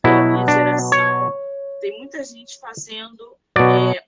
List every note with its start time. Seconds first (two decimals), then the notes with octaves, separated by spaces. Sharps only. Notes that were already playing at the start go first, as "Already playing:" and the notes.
0.04 B2 F#3 E4
0.48 D4
0.92 C#5
3.56 B2 F#3 D5